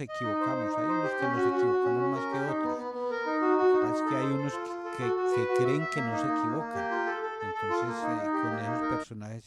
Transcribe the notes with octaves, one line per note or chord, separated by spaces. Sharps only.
D#5
D#4
C5
D#4
D#4
C5
G4
C#4
F#4
F#4
F#4
C#4
C#4
A#4
G4
D#4
B3
B3
B3
A#4
D#4
F#4
F#4
D#4
D#4
A4
C5
A4
F4
F4
A4
F#4
F#4
B4
F#4
E5
E5
A#3
D#4
A#3
A#3
A#3
G4
F4
A4
A4
A4
A4
F4
A#3
D#4
D#4
G4
A#3
D#4
A#4